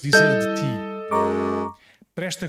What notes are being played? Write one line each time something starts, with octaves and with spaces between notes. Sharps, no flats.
G3 E4 A4 D#5 G6
F#2 G#3 A#5 C#6 D6